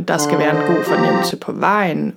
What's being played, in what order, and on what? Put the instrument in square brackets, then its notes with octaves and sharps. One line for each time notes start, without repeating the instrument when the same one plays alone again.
[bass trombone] D3 [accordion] C6 F#6
[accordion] C5 D#5
[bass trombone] F3 [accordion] C4 G4 A#5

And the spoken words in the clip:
Der skal være en god fornemmelse på vejen.